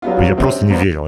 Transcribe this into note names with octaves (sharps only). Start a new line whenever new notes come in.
F#3 G3 B3 F4
F#3
C3 C4 C#4
G#3 A#3 B3 C5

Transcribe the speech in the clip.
Я просто не верил.